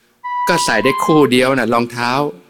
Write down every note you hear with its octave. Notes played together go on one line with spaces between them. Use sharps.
B5
C6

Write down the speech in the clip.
ก็ใส่ได้คู่เดียวนะรองเท้า